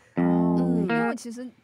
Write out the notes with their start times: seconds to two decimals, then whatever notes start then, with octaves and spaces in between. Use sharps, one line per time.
0.17 F2
0.90 A#3